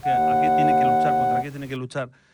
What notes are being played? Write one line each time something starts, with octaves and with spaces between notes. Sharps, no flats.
D#2 F#5